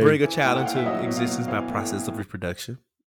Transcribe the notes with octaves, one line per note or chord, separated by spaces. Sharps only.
E3
A2 G5
F#5
A2 F5
E5
F#3 D#5
B2
F5
B2
E3 F5
A2
A2